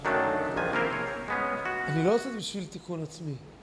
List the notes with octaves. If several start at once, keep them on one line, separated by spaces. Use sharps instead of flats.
F#2 D#3 F#3 A3 D4
A#1 D#3 F3 G#5
A#3 C4 E4 F4 A#4 C5
C#5
G#3 B3 C#4
F#4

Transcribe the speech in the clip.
אני לא עושה את זה בשביל תיקון עצמי.